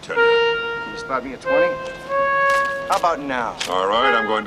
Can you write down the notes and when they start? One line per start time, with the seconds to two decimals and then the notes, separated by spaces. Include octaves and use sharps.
0.17 A#4
1.46 C5
2.09 C#5
4.02 G#4